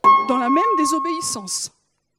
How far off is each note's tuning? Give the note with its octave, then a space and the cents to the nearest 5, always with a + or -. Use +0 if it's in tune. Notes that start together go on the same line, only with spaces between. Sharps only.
C#6 -40